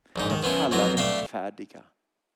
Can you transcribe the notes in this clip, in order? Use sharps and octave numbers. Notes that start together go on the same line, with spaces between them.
A#1 G#2 D#4
D#3
F3 B3 C#4 E4
F2 F3 F#3 B3 A#5
A3 D4 F5 G5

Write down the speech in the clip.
för att kalla rättfärdiga